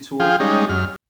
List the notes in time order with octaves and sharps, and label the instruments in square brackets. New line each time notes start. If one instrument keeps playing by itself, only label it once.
[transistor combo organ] F3 G#4 F5 G5
G3 G#3 C#4 D#4
F#2 F6